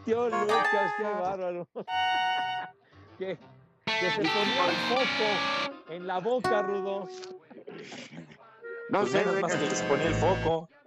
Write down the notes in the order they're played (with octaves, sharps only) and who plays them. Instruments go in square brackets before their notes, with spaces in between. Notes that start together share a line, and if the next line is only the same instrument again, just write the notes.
[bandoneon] A#3 F4 C#5
[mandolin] D#4 D5 G5 [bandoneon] G#4
[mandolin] A5
[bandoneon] G#3
E2 D3
[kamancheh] F#5 A#5
[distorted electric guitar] A3
G4 A4
D#2 C5
C#4 D5
[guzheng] F#4
[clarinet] A#4
[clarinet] A3 [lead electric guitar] G4
[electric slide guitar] F3 G#3 A3 [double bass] D#4 [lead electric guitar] B4 D#5 [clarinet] C5
[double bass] A1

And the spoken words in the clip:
tío Lucas, qué bárbaro. que, que se ponía un foco en la boca, Rudo. No Pues sé, menos bueno, más que el que se ponía el foco.